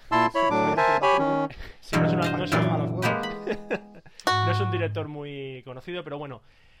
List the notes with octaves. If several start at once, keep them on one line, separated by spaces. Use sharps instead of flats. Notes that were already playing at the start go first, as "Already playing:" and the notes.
A#2 E4 A5 C6 E6
E4 C#5 B5
A2 F#3 D4 D6
A#4 C5 E5 G#5 A5
G4 C#5 G#5 B5
D#3 C#4
E2 G2 B2 F#3
C5 D#5 F5
F#2 A#2 E3 F#3 D5 C6
G#3 A#3 B3 G4 B4
B5
G#2 F#4